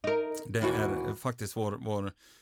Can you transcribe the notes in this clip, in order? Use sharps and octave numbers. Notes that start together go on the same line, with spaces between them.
D#4 A#4
D#2 E3 F#4